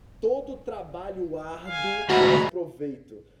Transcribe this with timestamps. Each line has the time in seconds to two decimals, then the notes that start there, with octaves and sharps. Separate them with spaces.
1.68 F5 G#5
2.10 D2 G#2 F#4 A#5 B5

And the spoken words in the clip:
Todo trabalho árduo traz proveito,